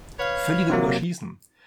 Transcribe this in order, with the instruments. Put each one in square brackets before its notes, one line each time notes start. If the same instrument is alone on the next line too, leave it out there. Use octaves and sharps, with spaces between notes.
[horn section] B4 C#5 F5
[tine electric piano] C3 F#3 A#3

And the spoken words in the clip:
völlige Überschießen,